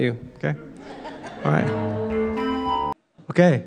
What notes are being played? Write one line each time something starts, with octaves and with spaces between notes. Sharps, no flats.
G#2 A3 D#5
D2 A4 C7
C4 B5
D2 G5 A#5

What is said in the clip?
you. Okay. All right. Okay.